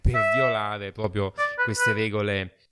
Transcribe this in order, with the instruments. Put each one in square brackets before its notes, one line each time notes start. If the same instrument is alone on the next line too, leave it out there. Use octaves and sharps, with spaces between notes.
[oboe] E5
D5
B4
B4